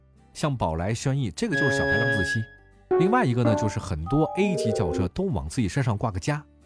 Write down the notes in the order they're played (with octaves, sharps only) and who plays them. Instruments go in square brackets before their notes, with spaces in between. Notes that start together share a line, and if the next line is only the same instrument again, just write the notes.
[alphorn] C#3 [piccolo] G#6
[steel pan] F#4
D4
[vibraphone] G5 D#6
D5 G#5
A#3 G#4 D#5
G4 A4 A#4 D#5
F#4 A4 B4 C5 G5
C4 F4 F#4 A#4